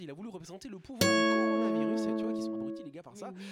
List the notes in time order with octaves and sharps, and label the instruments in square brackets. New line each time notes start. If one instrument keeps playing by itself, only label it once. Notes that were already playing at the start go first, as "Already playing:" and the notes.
[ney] A3 [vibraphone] E4 [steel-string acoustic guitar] C#5